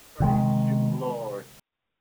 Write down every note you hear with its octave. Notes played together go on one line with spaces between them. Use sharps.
C3 D#3 G#3